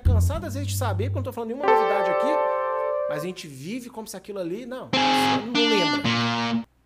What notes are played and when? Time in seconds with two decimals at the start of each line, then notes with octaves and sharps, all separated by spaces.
0.05 F2 F3
0.34 G2
1.63 G4 A4 C5 D5
4.93 C4 G#4
5.55 D4
6.05 A#2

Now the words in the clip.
cansado, às vezes, de saber, porque eu não estou falando nenhuma novidade aqui, mas a gente vive como se aquilo ali, não, passou, não lembra.